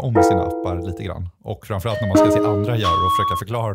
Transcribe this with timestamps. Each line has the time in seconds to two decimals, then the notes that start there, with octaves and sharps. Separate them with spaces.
0.15 E4 F4 A4 B4 F5 G5
1.91 D#5
2.15 D#4 G#4
2.84 C#6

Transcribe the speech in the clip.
om sina appar lite grann. Och framförallt när man ska se andra göra och försöka förklara